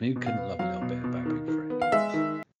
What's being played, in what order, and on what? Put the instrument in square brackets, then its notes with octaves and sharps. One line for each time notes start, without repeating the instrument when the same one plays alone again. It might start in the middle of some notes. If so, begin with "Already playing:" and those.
[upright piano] B2
F5
B3
F#3 F5
B2
B2
D#3
D#3
B3
F5
G#3 E5
D#3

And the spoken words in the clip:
And who couldn't love a little bit of Babu Frick?